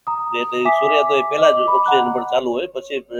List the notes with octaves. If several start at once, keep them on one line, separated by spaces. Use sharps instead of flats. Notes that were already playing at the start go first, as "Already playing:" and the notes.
A#5 D#6
E5 G#5 D6 B6
D#5 D6
B5
F#5 A#5 F#6